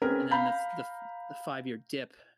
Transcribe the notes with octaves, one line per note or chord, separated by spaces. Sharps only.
C4 C#4 G#4 A#4 B4
F5 A#5 B5 G6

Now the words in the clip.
and then the the, the five year dip.